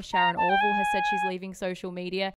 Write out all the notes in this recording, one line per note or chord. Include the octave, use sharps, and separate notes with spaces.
A#5
A5
G5
G#5